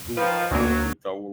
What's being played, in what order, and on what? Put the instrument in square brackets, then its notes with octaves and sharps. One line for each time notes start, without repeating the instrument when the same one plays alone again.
[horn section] D#3 F3 [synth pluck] B4
[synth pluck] D2 A#3 [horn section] F#3